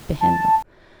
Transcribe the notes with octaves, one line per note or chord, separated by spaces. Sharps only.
A5